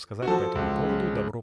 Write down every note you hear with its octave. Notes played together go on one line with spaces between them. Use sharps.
F#4
F3 A4
C#2
C#3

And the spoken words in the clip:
сказать по этому поводу, добро